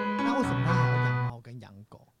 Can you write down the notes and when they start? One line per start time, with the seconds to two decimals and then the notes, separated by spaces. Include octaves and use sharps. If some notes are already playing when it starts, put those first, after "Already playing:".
Already playing: G#3 B4
0.19 C#4
0.43 B1
0.68 B2 B4
0.94 B3